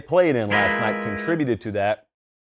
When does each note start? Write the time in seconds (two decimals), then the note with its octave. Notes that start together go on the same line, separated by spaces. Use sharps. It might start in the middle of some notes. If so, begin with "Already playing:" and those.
0.51 G#3 E4 F4 A#4 B4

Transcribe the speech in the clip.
played in last night contributed to that,